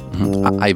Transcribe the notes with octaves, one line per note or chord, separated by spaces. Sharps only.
G2